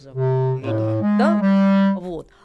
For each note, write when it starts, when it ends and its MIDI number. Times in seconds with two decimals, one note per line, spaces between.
0.14 0.54 48
0.63 0.98 45
1.01 1.36 56
1.41 1.90 55